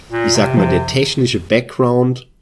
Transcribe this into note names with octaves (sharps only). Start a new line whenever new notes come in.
A#2
C3
C3 F3